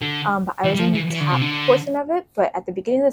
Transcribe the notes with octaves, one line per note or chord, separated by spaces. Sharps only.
D3
E3
G3
F3
E3
E3
D3
C3
D3